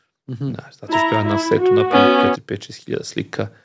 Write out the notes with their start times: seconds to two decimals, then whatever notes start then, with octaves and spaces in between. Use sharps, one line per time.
0.89 E4 A#5
1.23 E4
1.60 F#4
1.91 B3 C#4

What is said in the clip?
Mhm. Znaš, zato što ja na setu napravim 4, 5, 6 hiljada slika,